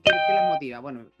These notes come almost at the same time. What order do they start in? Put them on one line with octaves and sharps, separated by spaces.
D#5 G6 G5